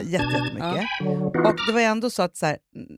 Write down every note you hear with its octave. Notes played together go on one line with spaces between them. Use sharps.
B2 D4 A5 G#6
D#6
G5 G#5 B5
D3 F#3
E3 B3 D#4 F4 F#4
A#5 D6 F6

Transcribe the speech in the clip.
ja. jätte, jättemycket. Och det var ändå så att, så här,